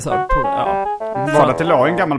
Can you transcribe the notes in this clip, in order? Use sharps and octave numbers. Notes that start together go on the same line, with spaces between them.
F#4
C5
C#4
G3
G#4
A3
G3
D#4
E2
G3
A#2